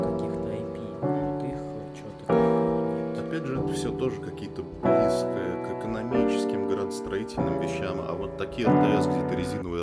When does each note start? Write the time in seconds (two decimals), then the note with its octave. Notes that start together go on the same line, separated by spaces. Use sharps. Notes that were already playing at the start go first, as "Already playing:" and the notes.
Already playing: F#2 E3 G3 A#3 C#4
1.02 D3 F#3 C#4
2.29 E3 A#3 C#4 G4 A#4
3.56 E2 D3 G3
4.83 B2 F#3 C#4 E4 B4
6.11 G3 A#3 D4
7.37 E2 C#3 G3 C#4
8.65 F#2 D3 F#3 B3 D4